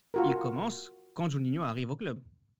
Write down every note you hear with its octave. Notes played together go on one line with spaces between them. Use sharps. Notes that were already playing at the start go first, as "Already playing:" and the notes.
F4 F#4 A#4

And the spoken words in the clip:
il commence quand Juninho arrive au club.